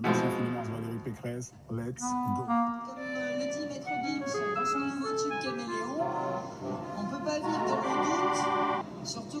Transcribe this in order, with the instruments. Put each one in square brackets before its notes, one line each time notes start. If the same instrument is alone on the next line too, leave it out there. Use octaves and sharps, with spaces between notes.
[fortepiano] B2 E3 F3 G#3 C4
[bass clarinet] B3
A#3
[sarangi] D5
[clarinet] F#5
C#4
C#5
G#4
E6
C#4
A4
G#5
G4
F4
[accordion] C3 D#3 F#3 F4
G2 C3
F4
B2 G#3 A3 F4 F#4 A#5
D4 F#4 G4 B5 C6 D6